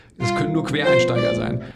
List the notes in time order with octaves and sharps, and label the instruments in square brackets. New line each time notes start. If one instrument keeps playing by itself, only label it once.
[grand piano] G3 [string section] F4
[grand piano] D#3
C4
D#3
[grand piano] F3 [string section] C5
[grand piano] B3
[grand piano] G#3 [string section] D5
[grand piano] A2
C3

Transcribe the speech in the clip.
es können nur Quereinsteiger sein.